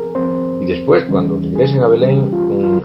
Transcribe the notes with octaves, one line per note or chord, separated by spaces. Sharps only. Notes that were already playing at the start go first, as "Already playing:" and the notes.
Already playing: F3 C4 G#4 A#4
F3 C4 C5
C#3 E3 G3 C#4
G#4
C#3 E3 G3 C#4 G4
F4
F4